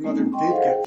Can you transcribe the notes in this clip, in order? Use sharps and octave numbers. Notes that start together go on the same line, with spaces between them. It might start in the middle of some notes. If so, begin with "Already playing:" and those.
G#3 A#3 C4 C#4 D#4
D#5 G5 C6 C#6
G#4 A4 C5 D#5 F5 F#5
G#4 G5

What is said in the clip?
mother did get